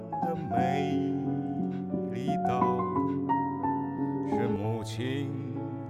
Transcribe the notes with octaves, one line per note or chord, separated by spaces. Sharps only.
G#5
F#3 G5
F5
F#3 F#5
C#3
C#3
F#3
F#3
F#3 F5
F#5
F#3 B5
C6
C#3 B5
C#3 A#5
C#3 A5
C#3
G#3 G#5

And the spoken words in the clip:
的美丽岛，是母亲